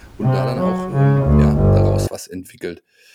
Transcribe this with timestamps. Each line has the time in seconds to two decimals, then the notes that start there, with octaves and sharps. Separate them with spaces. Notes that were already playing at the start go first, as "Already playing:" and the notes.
0.22 C3
0.58 F#3
0.93 C#3
1.24 D2
1.56 G1